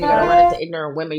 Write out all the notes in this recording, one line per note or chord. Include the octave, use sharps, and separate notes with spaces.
D4
A3
F4